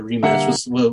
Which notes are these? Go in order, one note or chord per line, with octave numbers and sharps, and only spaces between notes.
D3 G3 A#3 E5 F#5